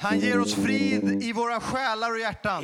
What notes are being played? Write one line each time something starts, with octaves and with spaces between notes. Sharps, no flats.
G2
G#2
G2
G#2
G2
G#2
G2
G#2
G2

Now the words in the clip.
Han ger oss frid i våra själar och hjärtan.